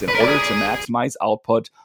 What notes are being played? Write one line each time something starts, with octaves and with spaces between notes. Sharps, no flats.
B4
A#4
D5
G#4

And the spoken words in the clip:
in order to maximize output.